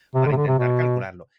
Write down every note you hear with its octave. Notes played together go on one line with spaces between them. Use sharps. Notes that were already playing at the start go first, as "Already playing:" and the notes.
C3
D3
C3
D3
C3
B2